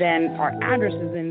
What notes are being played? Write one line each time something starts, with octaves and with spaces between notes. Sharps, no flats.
E3 F#5
G3 G5
A2 F#5
A4
A2 B4
E3 C5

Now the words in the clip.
then our addresses in